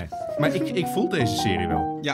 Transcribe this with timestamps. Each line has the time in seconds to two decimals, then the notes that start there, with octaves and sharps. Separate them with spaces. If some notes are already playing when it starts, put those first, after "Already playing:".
0.12 F5
0.20 E5
0.29 D#5
0.37 D5
0.45 C#3 C#5
0.70 B3
0.82 F#5
0.95 F#3
1.20 D#2 F5
1.38 G5
1.46 G#3
1.57 G5
1.70 D#3 F#5
1.76 G5